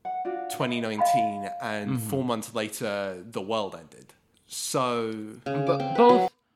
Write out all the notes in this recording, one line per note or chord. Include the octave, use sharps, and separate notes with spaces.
F#5
D4 F4 F#4
D#5 B5
D#5 F5 G5 B5 C6
C#3
D6
C4
B4
F#3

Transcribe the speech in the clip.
2019 and four months later the world ended. So but both